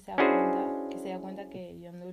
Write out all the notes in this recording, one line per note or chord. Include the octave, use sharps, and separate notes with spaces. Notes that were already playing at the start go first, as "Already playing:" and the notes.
C#4 D4 E4 F#4 G#4 C5